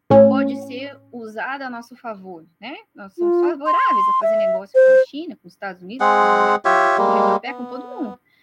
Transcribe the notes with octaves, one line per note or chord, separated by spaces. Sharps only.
A2 C#4
F4
C6
E5
C5
G#3 C4 G#4 F#5
F4 G4 C#5 E5
G3 G#3 A#3
B3